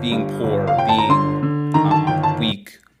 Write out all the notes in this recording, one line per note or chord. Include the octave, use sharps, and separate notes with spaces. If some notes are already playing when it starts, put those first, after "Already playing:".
Already playing: G1
G2
G1
F5
G1 G5
A5
A#5
D3 C6
D3
D#3 A#5
A5
G1 G5
A5